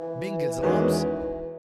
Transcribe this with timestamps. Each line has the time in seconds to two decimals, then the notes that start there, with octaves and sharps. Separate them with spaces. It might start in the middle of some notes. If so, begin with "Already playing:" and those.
Already playing: E3
0.62 E2 D#3 G#3 C#4 F#4